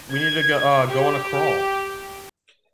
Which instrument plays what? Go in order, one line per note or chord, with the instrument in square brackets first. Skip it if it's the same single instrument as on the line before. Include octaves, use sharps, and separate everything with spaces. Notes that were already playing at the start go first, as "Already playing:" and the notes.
[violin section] G#6
G4